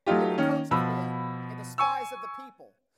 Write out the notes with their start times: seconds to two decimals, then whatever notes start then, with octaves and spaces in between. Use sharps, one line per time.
0.07 F#3 A3 D#4 F4 G4
0.38 D#3 A#3 C#4
0.71 B2 F3 B5 E6
1.78 G#5 C#6 E6